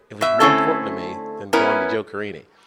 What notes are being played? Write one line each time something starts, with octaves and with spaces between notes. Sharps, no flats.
B2 E5
D3 A3 C4 C#4 E4 A4
B3 C#4 E4 A#4